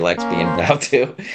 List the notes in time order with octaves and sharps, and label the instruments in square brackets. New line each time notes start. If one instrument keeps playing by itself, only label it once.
[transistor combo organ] A#3 [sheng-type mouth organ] C#4
[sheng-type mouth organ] C5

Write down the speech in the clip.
likes being bowed to,